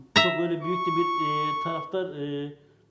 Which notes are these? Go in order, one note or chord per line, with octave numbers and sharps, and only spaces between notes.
E5 A#5
C#6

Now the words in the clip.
çok öyle büyük de bir e, taraftar e,